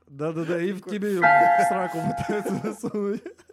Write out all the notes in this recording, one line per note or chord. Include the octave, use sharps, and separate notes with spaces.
F5 G#5 A5 F6 G6 B6